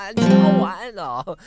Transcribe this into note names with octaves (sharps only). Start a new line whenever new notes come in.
F3 G3 A#3 C4